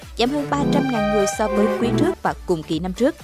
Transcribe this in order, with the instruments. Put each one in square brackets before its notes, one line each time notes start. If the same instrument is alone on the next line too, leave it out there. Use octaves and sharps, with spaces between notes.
[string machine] D3
[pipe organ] F3 G#3 B3 [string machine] G5
[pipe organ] D#5
[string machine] G#3 F#4 G4 [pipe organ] C5
[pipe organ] B2 A3 [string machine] E4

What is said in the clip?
giảm hơn 300.000 người so với quý trước và cùng kỳ năm trước.